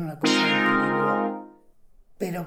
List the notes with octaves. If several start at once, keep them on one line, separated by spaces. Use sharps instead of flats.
G#3 C4 D#4 F4 A#4